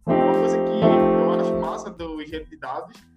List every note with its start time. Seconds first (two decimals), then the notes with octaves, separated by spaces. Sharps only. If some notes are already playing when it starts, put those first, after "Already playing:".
0.07 F3 A3 C4 D#4 G4
0.82 F3 A3 C4 D#4 G4